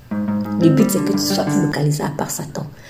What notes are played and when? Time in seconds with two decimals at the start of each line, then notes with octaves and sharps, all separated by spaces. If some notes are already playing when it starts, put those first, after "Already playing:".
0.11 G#2
0.28 G#2
0.45 G#2
0.62 C4
0.79 G3
0.97 D3
1.13 G2
1.30 G3
1.47 D3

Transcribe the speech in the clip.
Le but, c'est que tu sois plus localisable par Satan.